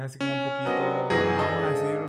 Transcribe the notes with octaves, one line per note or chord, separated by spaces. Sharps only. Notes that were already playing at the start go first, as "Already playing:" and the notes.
C#4
F#3 B3 C4 D4 A#4 D#5
F#2 E3 C#4 D#4 F#4 G#4 A#6
G#2 C#3 D4 A4 D#5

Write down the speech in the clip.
así como un poquito, no vamos a decir